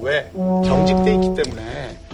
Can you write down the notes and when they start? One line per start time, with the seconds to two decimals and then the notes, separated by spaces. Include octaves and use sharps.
0.35 F#3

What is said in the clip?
왜? 경직돼 있기 때문에.